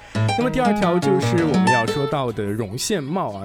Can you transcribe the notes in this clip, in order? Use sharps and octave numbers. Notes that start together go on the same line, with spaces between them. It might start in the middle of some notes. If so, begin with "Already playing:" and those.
A2
G5
D#3
G#3
F3
C#3
A#2
D#2
F#3
A5
A4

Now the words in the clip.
那么第二条就是我们要说到的绒线帽啊。